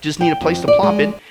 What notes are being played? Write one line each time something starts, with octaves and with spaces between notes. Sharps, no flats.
G5
F2
D5
G#3